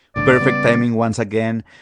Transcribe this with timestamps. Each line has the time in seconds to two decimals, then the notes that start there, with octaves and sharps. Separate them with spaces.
0.16 C2 A2 D3 D5
0.40 C#3 G3 B3